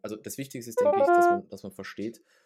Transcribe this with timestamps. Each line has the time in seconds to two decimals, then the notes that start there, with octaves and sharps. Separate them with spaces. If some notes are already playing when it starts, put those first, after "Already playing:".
0.77 B4
0.85 D4
0.92 G4
1.00 C#4
1.07 F4